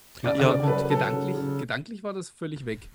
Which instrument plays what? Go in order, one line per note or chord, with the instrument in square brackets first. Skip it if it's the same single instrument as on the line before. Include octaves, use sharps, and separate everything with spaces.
[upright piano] C#3 D5
C#3 D5
A4
F#3 B4
F#3 A4
C#3
C#3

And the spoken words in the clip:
Ja, ja also und gedanklich, gedanklich war das völlig weg.